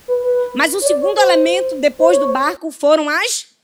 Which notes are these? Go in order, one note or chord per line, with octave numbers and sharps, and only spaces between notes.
B4
B4
C#5
D5
C#5
C5
C5
C#5